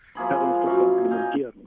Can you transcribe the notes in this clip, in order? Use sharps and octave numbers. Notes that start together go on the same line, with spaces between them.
F3 A#3 G#4 B5
G#3
F#2
D#5 F5 G5 G#5